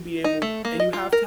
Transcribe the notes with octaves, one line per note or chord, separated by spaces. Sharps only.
D#4
A3
A#3
D#5
F4
A#4